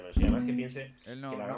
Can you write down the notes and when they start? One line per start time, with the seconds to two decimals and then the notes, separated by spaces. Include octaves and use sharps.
0.17 C4
0.22 C#4
0.28 B3